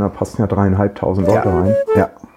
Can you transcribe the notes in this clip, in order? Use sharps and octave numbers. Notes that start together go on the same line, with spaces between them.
D5
F#4
C#5
A4